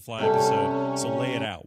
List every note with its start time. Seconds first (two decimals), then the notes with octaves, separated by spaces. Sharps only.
0.18 C3 G3 C#4 A4